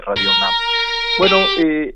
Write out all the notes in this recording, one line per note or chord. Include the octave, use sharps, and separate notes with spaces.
A#4
G#4
G4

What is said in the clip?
Radio UNAM. Bueno, eh,